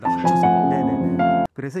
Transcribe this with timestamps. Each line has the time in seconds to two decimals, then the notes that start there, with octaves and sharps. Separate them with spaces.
0.05 F2 A5
0.24 F3 G#5
0.43 A3 F#5
0.63 C#3
0.82 F2
1.01 F3
1.19 A3 F5